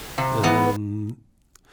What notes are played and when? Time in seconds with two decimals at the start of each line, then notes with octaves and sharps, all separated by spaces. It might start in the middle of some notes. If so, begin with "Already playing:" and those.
0.18 C3
0.43 E3 B3